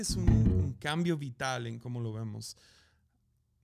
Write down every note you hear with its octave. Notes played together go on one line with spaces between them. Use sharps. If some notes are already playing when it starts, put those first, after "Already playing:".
A2
A2
F#2